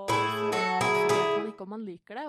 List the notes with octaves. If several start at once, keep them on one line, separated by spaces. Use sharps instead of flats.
A2 E4 G#4
F#3 F#4 A4
E4 G#4
D3
E4 G#4